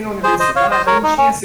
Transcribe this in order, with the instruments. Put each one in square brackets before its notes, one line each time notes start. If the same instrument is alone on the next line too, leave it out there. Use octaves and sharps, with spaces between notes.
[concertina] G#4 C5
C5 D#5
C#5 F5
C5 D#5
A#4 C#5
D#4
C#4